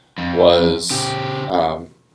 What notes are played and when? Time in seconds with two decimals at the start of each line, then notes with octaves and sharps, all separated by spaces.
0.18 F2
0.90 C#3 G4